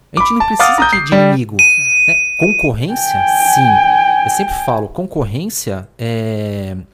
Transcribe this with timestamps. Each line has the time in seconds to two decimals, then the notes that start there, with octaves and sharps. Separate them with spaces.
0.17 B5 D6
0.40 A5
0.59 F5 F#5 D6 D#6 F6 A6
0.78 A#5 D#6 G6
0.93 C7
1.12 G3
1.59 D#7
2.93 G5 G#5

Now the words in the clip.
A gente não precisa de, de inimigo. É. Né? Concorrência, sim. Eu sempre falo, concorrência é,